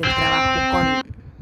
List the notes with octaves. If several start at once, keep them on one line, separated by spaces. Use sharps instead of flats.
C4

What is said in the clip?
el trabajo con,